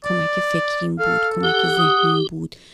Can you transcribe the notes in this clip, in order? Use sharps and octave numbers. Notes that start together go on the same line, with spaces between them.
D5
A4 F5
G4 F#5
D#6